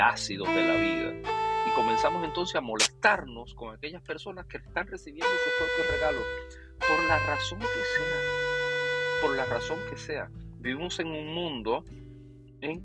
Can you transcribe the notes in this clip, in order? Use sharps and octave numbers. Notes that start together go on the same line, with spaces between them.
E4
A4
B4
C5
B4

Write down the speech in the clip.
ácidos de la vida. Y comenzamos entonces a molestarnos con aquellas personas que están recibiendo sus propios regalos por la razón que sea. Por la razón que sea. Vivimos en un mundo en